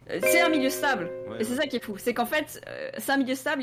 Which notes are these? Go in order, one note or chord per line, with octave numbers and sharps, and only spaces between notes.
C4 F#4 C5 D#5 D7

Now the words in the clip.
c'est un milieu stable. Ouais, Et c'est ça qui est fou, c'est qu'en fait, euh, c'est un milieu stable,